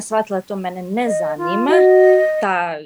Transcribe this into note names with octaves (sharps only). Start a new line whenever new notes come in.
D#5
F4
F#4 D#5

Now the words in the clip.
shvatila da to mene ne zanima, ta